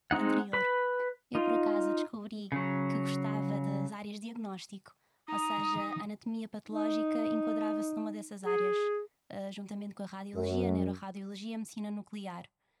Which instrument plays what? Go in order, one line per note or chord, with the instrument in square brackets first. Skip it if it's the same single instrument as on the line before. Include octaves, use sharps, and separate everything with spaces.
[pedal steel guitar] G#3 C4 D#4 F#5
B4 B5
D#4 F4
C#3 F#3
[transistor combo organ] D#4 [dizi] A#5 [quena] D#6
[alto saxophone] D#4
G#4
[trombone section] F#2